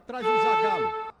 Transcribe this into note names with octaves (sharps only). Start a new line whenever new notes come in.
A4